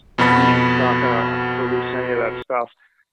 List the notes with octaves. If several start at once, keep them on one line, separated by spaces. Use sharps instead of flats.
F2 B2 F#4 B5 A6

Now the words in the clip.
He's not going to release any of that stuff.